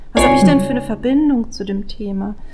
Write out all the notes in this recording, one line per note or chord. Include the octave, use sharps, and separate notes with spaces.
G#1 C#2 C#5 D5 G#5 C7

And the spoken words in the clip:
Was habe ich denn mhm. für eine Verbindung zu dem Thema?